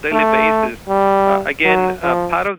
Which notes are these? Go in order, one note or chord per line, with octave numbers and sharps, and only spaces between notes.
A3
G3
F#3
F3